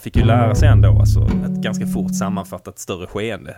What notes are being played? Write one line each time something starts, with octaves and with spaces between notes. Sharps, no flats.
G#2 B2
D1 G#1
D3 F#3